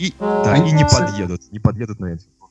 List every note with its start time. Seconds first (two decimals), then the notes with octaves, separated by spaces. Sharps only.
0.21 F#3 G#3
0.74 D4